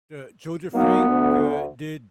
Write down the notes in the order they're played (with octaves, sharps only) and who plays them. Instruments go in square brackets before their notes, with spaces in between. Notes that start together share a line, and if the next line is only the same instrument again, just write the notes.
[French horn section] F#3 A#3 D#4 [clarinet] B3
[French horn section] D2